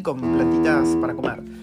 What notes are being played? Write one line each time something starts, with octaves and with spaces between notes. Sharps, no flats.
E2